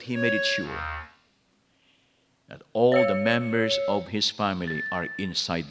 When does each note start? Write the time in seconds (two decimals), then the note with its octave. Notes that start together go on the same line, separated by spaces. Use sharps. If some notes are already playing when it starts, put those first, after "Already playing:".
0.14 C#5
0.60 D#2
2.92 C#5 E6 C#7
4.67 A6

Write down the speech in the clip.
he made it sure that all the members of his family are inside